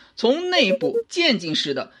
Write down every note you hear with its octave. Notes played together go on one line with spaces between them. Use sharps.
C#5
C#5
B4
A#4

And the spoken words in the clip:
从内部渐进式的。